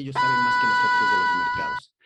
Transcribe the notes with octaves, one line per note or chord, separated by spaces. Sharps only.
B5 F#6